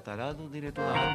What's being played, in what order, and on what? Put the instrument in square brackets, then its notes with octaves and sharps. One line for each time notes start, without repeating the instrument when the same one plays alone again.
[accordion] F#2 A#3 C5
[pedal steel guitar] D#3 A#4 F#5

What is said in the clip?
Talhada, o diretor da rádio